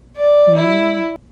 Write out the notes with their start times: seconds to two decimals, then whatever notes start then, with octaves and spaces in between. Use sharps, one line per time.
0.17 D5
0.55 E4